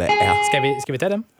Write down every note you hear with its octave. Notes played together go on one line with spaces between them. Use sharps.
G#4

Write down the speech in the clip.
hvad er. Skal vi, skal vi tage dem?